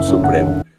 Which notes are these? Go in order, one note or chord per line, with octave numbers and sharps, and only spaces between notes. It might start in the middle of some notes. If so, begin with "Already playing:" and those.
Already playing: F#1 E5
F#2 D3
F#1 F#5
D3